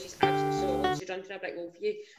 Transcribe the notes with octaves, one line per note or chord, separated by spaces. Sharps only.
D3 G4
D2
F#4